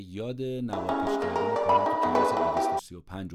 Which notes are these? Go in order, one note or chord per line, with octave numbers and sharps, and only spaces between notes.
E3
C#4
G#3
A#3
A#4
D5
B5
D#4
B3
B4
E3
G4